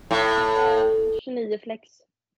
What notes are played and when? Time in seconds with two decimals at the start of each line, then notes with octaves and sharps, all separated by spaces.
0.11 A2